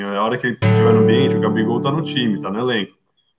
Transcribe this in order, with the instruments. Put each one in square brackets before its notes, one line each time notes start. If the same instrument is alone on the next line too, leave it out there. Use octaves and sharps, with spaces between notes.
[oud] A2 D3 F#3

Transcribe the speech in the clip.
A hora que ele estiver no ambiente, o Gabigol tá no time, tá no elenco.